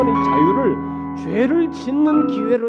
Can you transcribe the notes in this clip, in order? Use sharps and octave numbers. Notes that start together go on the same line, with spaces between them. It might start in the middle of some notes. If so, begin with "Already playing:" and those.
Already playing: E2 C#3 G#3 C#4 B5
C#6
B5
D#6
C#3 F#3 B3 E6
E6